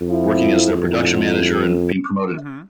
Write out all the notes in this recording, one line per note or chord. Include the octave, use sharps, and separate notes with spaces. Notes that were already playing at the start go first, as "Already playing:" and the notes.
Already playing: F2
F3 C4 E4
D3 A3 E4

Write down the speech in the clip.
working as their production manager and being promoted mm-hmm.